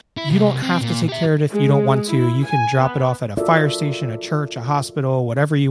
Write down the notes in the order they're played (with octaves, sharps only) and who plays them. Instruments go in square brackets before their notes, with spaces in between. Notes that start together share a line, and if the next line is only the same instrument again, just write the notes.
[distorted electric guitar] E4
C2
C4
A#2
G4 E5
[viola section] G#3
E4
G#5
B3
[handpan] F4 F#4 A4 A#4 D5 E5